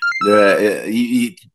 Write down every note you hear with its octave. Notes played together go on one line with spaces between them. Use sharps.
F6
C7
E6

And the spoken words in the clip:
É, é, e, e,